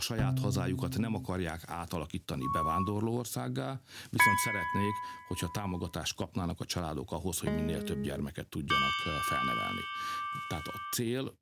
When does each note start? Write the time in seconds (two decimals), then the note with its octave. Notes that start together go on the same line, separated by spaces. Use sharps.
0.19 C3
2.42 C#6
4.20 B5 G#6 C#7
7.47 G#3
8.70 D6 G6 C#7 F#7 G7